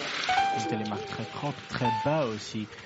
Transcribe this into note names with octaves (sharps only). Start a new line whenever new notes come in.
F#5
G5
A5